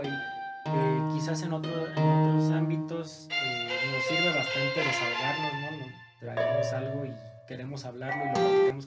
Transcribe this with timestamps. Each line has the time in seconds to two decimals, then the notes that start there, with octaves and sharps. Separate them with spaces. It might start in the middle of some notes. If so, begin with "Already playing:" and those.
0.04 G5
0.66 D#3
1.64 D#5
1.97 D#3
3.30 F5
3.67 C5
4.07 F5
4.46 C5
4.76 F4
5.14 A5
6.37 C#5 D5 E5
8.09 F5 G5
8.35 F3 G4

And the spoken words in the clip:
ahí, eh, quizás en, otro, en otros ámbitos nos sirve bastante desahogarnos, ¿no? Nos traemos algo y queremos hablarlo y lo platicamos